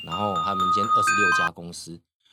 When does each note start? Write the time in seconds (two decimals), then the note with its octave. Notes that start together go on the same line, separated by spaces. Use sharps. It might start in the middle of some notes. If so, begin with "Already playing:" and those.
Already playing: F7
0.12 D#6
0.36 D#6
0.60 D#6
0.84 D#6
1.07 G6 D#7
1.32 C6